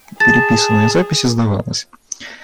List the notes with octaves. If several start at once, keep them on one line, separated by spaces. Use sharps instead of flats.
G#4 A5 A6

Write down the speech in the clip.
переписанная запись издавалась.